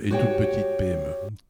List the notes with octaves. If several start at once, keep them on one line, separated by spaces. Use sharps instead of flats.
F#4 G4 C#5 E5 G5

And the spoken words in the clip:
et toute petite PME.